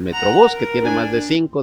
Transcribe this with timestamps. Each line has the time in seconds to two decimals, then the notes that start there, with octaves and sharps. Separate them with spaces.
0.13 F#5 A#5
0.49 A#4
0.84 D4 G#5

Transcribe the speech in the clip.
Metrobús, que tiene más de cinco